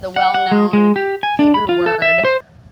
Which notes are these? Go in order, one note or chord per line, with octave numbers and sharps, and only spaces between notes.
F#5
F#5
G#3
G#3
G4
G#5
D4
B5
F4
A4
E5
C5